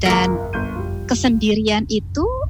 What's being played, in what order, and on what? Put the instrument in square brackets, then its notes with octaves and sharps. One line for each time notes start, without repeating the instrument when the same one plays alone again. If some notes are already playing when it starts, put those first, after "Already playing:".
[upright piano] C#2 F#2 F3 [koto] A#3 A#4
[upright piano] G1 G6 D#7
F3 G3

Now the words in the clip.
dan kesendirian itu